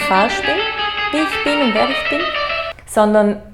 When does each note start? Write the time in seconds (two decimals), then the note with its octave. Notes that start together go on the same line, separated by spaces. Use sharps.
0.01 D4
0.15 D4
0.30 G4
0.45 G#4
0.60 A4
0.79 G#4
0.99 G#4
1.18 G4
1.33 A4
1.48 A#4
1.62 A4
1.77 D5
1.91 D#5
2.06 E5
2.21 D#5
2.36 D5
2.50 E5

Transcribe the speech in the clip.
falsch bin, wie ich bin und wer ich bin, sondern